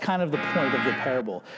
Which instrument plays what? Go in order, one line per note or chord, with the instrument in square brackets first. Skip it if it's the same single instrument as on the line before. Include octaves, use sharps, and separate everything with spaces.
[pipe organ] A#2 F3 G#3 C#4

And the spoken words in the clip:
kind of the point of the parable.